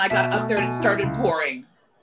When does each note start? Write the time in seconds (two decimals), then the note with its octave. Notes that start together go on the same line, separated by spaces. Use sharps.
0.10 B2 E5
0.34 A3
0.57 B2 G#5
0.80 E4
1.03 C#2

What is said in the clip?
I got up there and it started pouring.